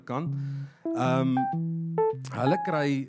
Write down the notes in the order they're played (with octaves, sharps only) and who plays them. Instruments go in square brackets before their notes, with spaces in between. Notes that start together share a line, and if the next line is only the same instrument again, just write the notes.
[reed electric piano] C#3
E4
E3
G5
E3
A4
C3
G#5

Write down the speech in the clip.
kant, ehm um, hulle kry